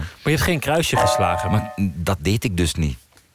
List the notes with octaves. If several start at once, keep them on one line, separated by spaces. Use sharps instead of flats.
D5 D#5 F#5 A5 C6 A6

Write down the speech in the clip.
Maar je hebt geen kruisje geslagen. Maar dat deed ik dus niet.